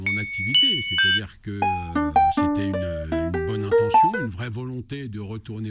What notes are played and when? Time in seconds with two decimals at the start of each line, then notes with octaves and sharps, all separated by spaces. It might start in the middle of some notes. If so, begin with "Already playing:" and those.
0.06 C#7
0.55 F#7
0.98 G6
1.62 G#5
1.95 D4
2.16 G5
2.37 D4
2.73 D5
3.12 E4
3.34 G4
3.71 A#4
3.94 A5
4.14 B4